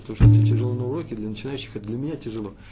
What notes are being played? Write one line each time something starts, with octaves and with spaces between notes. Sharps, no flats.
A2 D4